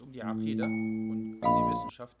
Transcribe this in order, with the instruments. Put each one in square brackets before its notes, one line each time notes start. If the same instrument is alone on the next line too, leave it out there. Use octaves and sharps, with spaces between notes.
[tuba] A2
[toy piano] G5
[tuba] A#1 [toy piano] D#5 F5 B5